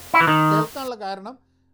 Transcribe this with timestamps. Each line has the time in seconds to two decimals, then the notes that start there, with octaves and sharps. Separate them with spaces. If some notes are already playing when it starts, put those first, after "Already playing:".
0.14 E4
0.21 E3
0.27 D#3